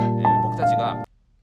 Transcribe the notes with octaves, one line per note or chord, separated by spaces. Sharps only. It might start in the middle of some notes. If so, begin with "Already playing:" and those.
Already playing: A#2 G3 A#3 A5
A5
F5